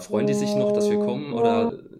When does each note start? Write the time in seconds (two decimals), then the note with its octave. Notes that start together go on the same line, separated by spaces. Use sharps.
0.12 G#3
1.34 A#3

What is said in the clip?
Freuen die sich noch, dass wir kommen oder